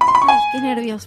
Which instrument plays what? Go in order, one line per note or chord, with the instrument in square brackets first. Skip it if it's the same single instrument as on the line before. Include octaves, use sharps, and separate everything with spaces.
[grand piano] B5
C6
B5
C#6
G#5